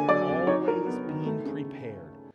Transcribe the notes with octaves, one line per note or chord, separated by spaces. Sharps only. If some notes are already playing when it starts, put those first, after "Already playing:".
Already playing: D3 A#3 G#5
F#3 D5
F2
D#4 C#5
F#3 A#4
B3
D#3
A3
C#3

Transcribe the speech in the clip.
always being prepared